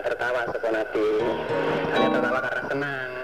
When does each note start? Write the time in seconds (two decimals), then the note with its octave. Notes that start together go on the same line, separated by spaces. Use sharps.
1.20 D#2
1.49 D#3 C#4
1.96 A3 B3 D#4 D5 G5 C#6
2.32 D6 F6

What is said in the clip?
Tertawa Sopo Nabi. Karena tertawa karena senang